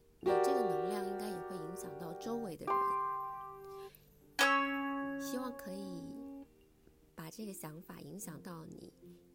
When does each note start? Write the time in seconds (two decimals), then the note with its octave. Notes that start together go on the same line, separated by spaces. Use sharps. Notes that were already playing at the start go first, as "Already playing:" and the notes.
0.26 F#4 G4 A#4 D5
2.67 G4 C6
4.39 C#4 C#5 E6